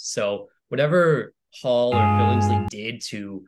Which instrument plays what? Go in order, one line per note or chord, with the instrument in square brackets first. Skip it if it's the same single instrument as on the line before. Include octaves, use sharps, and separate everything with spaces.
[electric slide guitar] G2 G#3 F4 [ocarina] G#5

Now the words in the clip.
So whatever Hall or Billingsley did to,